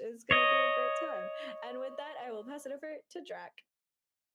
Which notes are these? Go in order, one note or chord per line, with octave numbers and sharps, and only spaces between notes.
C#5 D#5